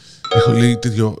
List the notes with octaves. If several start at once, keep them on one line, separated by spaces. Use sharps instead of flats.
E6
A#4 C#5 F#5 D#6